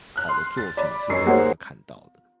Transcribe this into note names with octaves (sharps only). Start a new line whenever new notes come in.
F6 F#6
C6
A6
D5 B5
F#2 D#5 C#6 C7
G#3 A#3 D#4 F#4 C5 C#5